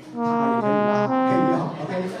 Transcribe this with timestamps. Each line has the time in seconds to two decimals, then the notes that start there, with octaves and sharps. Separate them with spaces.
0.16 A#3
0.62 G#3
1.08 C4